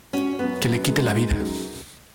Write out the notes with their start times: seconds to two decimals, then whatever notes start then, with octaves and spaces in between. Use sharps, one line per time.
0.13 C#4 F#4
0.39 F#2 B3
0.65 F#2
0.89 G#3
1.15 D#4
1.40 F#2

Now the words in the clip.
que le quite la vida.